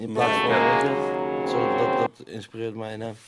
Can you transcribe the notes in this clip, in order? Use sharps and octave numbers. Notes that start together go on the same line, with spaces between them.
D#2 C#3 F#3 A3
G#3 A#3
A#3 C4